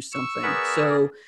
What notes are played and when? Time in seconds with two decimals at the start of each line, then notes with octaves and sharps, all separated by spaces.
0.12 C#6 E6
0.43 B3 G#4 A#4 D5